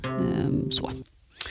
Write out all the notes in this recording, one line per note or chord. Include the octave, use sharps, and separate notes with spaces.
C3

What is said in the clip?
Eh, så.